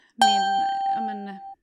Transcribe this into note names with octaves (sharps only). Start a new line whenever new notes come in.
G5